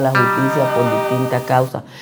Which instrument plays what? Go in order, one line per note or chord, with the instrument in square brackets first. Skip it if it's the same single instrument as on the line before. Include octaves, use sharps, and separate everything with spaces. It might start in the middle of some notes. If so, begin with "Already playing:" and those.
[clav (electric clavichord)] G3 [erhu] D#4 [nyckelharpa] G4 D#5